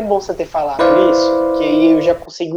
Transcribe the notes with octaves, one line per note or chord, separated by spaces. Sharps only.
E4 B4 C5 D5 F5